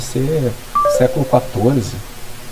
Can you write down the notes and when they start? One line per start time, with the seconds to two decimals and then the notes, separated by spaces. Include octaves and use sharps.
0.75 D6
0.85 D5
0.95 C5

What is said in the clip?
ser século XIV,